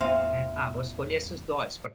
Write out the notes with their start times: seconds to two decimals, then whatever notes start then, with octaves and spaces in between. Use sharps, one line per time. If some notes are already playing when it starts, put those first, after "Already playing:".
0.01 E2 A2 B3 C5 E5 F5 G5